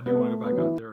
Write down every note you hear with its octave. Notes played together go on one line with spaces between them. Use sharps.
B3
A3
B3
F#3
E3